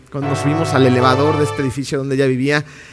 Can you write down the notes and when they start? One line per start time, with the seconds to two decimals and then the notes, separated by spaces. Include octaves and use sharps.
0.22 G#2 D3 D#3 F#4 E5
0.99 A4 D5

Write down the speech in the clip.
Cuando nos subimos al elevador de este edificio donde ella vivía,